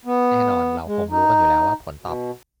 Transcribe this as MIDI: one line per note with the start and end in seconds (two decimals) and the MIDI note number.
0.05 0.76 59
0.87 1.04 56
1.10 1.73 63
2.02 2.31 47